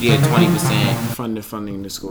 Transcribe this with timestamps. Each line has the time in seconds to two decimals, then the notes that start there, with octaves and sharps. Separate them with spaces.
0.09 C#3
0.23 D#3
0.37 F3
0.65 C3
0.83 A#2